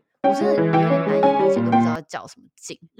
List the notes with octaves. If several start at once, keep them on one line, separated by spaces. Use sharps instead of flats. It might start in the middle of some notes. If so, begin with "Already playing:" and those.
C#4 G5
G#3
E3
E3 G5
C#4
G#3
C#4 G#5
G3
A#2
A#2 G5